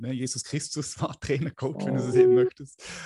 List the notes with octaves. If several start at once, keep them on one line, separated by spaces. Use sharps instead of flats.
G1
F#4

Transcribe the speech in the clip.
Ne? Jesus Christus war Trainer, Coach, wenn du es eben möchtest.